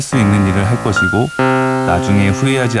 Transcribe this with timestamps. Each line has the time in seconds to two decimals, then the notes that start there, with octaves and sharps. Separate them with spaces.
0.12 A1
0.96 F6
1.39 C3